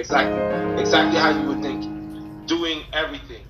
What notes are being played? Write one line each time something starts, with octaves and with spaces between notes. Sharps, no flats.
G#2 F3 G#3
D#5
C5
G#2 F3 G#3 C#5
A#4
G#4
G#2 D#3 G#3 A#4
G#5
G#5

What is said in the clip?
Exactly, exactly how you would think. Doing everything.